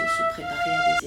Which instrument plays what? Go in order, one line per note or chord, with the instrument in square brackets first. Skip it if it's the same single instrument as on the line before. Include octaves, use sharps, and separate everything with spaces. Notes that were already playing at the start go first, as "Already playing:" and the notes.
Already playing: [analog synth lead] E5
[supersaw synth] F5